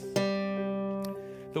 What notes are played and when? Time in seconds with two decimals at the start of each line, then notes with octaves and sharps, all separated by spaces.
0.16 G3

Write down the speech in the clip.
The